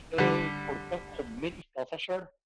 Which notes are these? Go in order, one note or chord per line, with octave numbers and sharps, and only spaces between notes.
D3 G3